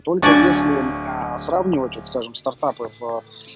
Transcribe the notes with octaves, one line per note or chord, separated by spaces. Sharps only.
D1 F#3 D4 D5 G#5 C#6